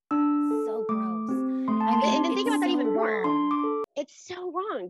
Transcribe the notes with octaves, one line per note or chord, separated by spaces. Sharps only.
D4 E6
A4
A3 D6
C4 G4
A3 C6
A5
C6
C4 G4
D4
A4
D4 C6
D6
A4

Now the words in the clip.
so gross. I mean, and then think about so that even wrong. more. It's so wrong.